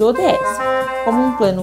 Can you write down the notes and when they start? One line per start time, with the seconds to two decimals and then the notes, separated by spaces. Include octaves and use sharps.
0.14 C5
0.42 G#3
0.59 C4
0.87 C5
1.11 D4